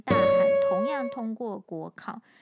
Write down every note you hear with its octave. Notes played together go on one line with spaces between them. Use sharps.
C#5